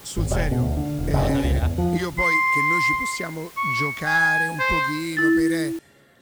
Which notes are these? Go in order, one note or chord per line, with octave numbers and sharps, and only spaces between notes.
G#1
E1
B2
D2
D3
E1
F1
C#4
C#2
E2
F3
C6
C#6
G#5
C5
E4 A6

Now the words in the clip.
sul Vai. serio. Eh, io poi che noi ci possiamo giocare un pochino per eh,